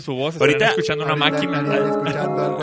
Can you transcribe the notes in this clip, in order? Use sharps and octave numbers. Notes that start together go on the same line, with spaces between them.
A4
C#4 D4 E6
G#3
G#2 F#4 F5 G#5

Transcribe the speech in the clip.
su voz, Ahorita- estarían escuchando una Ahorita máquina. estarían escuchando algo